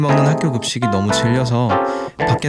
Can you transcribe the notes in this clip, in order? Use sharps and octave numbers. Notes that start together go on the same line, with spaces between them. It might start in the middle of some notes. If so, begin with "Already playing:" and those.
C3 A3 C4 D#4 G#4 D#5
F4
C2 A3 B4 E5 A5
C4 C#4 F4 G4 A4 A#4
C#2 D3 E3 A5